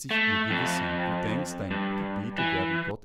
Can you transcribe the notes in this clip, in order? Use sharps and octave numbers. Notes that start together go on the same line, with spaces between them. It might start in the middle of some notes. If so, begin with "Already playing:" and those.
A3
F2
G2
E3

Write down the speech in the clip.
sich ihr Gewissen. Du denkst, deine Gebete werden Gott